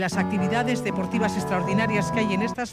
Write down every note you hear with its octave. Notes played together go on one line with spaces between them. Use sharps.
F#2 D4
D3
B3
F#2 E4
F#2
D3
F#1
E2
B2
F#3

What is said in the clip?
las actividades deportivas extraordinarias que hay en estas